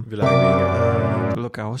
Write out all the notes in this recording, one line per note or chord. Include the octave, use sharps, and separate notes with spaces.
F#2 C3 A#4 D5 E5 D6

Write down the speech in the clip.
Világ vége. ö, Lokához